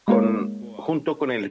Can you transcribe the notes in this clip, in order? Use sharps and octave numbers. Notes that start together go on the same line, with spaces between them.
G#3 A#3 D#4 A#4 C#5